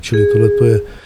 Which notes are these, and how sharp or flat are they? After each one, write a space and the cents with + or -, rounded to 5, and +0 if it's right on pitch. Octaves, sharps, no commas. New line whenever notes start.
G#4 -20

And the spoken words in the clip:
Čili tohle je